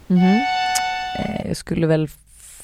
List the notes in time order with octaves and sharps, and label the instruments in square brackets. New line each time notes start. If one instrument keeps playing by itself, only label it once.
[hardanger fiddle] F#5 A5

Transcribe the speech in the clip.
Mhm. Eh, jag skulle väl